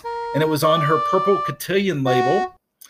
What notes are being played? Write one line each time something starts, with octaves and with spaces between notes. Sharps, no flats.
A#4
D5
F#4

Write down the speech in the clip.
and it was on her Purple Cotillion label.